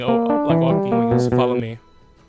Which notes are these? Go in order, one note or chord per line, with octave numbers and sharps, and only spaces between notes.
A#3
D4
E3
G3
A#3
B2
B2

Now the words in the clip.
oh, like walking, like goes, follow me.